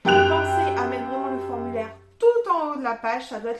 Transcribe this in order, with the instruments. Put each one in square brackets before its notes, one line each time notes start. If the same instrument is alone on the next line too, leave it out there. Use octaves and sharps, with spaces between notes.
[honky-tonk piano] F#2 G4 G5 F#6 F7